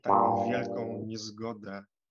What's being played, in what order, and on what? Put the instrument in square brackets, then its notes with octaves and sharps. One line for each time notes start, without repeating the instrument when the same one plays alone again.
[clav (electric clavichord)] G2 A#2